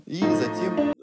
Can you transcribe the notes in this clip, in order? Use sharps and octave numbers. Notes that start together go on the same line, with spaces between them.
A2 F3 D#4
D4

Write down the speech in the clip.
И затем